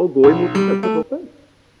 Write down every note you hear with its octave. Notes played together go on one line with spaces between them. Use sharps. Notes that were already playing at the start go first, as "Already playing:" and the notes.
B1
G3
A3